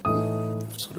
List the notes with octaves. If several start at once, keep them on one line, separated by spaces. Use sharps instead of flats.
A2 E3 A3 D#4 D#6